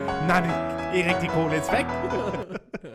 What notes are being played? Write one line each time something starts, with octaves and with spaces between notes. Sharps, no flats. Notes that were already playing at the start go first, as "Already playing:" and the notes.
Already playing: F#2 C#3 G#3 C#4
C#5 F#5
B4 E5
E2 E3 C#4 E5 G#5
E5 G#5
F#1 F#2 C#3 E3 C#5 F#5
B4 E5
C#5
E1 E2 B2 C#5 F#5
B4 E5
B4